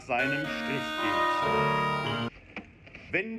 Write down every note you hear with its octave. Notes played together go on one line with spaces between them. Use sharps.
C#4 F#6
A#3 D#4
G3 F4 D#5
D2 D3 F#3 A#4
A#2 G#4 F#7